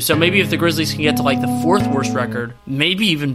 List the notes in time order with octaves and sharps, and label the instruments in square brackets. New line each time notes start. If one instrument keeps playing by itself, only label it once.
[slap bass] G#2 C#3 G#3
[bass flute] B3
[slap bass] A2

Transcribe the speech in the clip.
So maybe if the Grizzlies can get to like the fourth worst record, maybe even